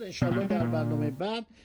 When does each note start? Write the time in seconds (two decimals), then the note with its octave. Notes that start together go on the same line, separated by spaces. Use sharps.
0.21 B2
0.31 A#2
0.41 G3
0.50 G#3
0.60 A#2